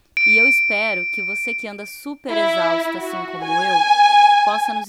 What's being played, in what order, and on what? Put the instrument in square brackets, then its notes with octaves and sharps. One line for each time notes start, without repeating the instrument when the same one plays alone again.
[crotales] D7
[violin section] E4
F#4
G#5